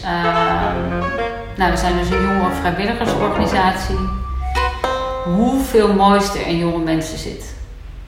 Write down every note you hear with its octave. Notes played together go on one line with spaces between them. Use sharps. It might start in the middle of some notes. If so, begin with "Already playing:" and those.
A4
A4
G#3
C3
F3
C#5
A#3
F#3
F#3 F4
A4 A#4 D7
C#4
G1 G#3 B3 C#4 C#5 F#5
D#4 G#4 C#5
E2 C#3 D#4 F4 A#5
C4 G4 B4 D5
D6
F#5
F#4 B4 C6
C4